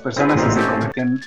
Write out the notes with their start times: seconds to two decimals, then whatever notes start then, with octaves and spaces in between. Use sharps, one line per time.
0.16 C4 E4 F4 G#4 B4
0.36 A1 A#2 C4 D#4 F5
0.55 A3 C4 C#4 G4 A4